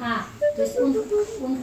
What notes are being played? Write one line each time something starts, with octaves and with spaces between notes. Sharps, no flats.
D5
C#5
B4
A4
G#4